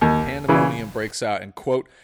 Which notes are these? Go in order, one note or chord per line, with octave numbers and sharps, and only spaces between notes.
D#2
C#3 E3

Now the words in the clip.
pandemonium breaks out, and quote,